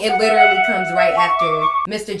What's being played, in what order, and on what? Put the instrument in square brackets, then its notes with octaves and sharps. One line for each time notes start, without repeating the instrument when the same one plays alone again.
[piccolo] F#5
E5
F#5
E5
C#6
D6
C#6